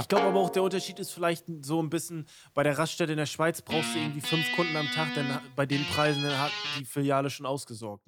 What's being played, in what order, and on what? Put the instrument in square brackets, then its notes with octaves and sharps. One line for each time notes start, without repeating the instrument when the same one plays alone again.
[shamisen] C#3 F#3 A#3
[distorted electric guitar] A#2
B3
F3
B4
G#5
D4
G#3
D3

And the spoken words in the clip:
Ich glaube aber auch, der Unterschied ist vielleicht so ein bisschen, bei der Raststätte in der Schweiz brauchst du irgendwie fünf Kunden am Tag, denn bei den Preisen dann hat die Filiale schon ausgesorgt.